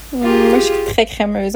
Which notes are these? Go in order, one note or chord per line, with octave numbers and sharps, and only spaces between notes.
F4 G4 G#4